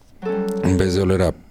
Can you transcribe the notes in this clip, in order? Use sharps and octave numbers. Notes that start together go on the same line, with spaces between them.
F#3 G3 C#4 A4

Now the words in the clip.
en vez de oler a